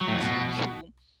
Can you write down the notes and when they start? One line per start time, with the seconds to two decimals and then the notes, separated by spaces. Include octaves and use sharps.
0.01 F#3
0.07 A2
0.14 F2
0.21 B2